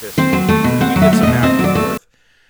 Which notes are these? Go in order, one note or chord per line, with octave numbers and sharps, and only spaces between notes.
C4 C5
F#3
A3
B2
C4 F#5
F#3
E5
A3
D#5
B2
C4 D#5
F#3
D5
A3